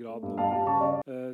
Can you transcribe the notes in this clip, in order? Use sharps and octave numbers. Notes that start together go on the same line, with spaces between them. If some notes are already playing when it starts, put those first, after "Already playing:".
A3
G2
G3 F5 A5
G3 F5 A5
C#3 A5 C#6
C#3 D5 F5